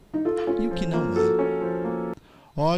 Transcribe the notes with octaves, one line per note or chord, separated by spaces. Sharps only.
D#4
F4 A4
C#4 F4
F3
A#3 F4
F#4 A4
C#4
F3
A#3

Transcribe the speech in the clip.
e o que não é. Ó